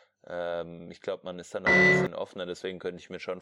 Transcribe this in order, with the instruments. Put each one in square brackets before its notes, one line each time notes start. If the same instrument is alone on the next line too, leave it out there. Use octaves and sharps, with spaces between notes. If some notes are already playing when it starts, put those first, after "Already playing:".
[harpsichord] F#2 D3 F3 [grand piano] B6